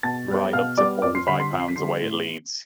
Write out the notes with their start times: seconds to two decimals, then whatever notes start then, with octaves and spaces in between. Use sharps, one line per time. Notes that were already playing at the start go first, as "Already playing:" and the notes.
0.03 B2 A5 A6
0.28 G3 B3
0.53 B2 F5 F6
0.77 G3 B3 D5 D6
1.02 F2 D5 D6
1.15 C6 C7
1.27 D3 G3 B5 B6
1.40 C6 C7
1.52 F2
1.60 C7
1.68 B6
1.76 D3 G3 C6 C7
2.01 A2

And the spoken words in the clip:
right. right up to 45 pounds away at Leeds.